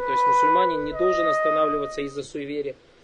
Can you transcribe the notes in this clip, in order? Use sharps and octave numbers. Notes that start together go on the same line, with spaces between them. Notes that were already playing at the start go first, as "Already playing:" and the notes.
Already playing: B4
D#5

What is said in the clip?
То есть мусульманин не должен останавливаться из-за суеверия.